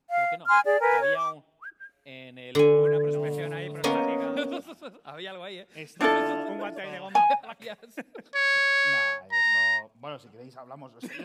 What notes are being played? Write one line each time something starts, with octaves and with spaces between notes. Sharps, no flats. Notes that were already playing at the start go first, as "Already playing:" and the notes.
F5
G#5 C6 F6
G#4 D5
A#4 B4 G#5
C#5
D6
D3 G#5
A#3 B3 C#4 D#5 F5
D4 E4 F4 A4
G#5
C#5
A#5